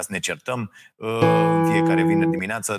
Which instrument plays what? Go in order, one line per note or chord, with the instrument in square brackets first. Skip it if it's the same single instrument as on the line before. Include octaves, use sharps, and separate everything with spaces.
[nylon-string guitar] E3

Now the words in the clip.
să ne certăm uh, în fiecare vineri dimineață